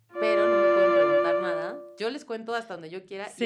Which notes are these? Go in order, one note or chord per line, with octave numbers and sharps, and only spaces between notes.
F4 D5